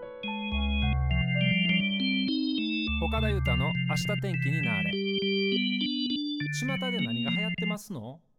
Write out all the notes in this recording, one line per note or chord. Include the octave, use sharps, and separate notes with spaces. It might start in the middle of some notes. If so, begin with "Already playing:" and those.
G#3
C#2
C3
F3
G3
G3
C4
D#4
A3
D2
C3
F3
C3
C3
E3
G3
G4
G3
B3
D4
D4
D3
F#3
A#3
F3
F3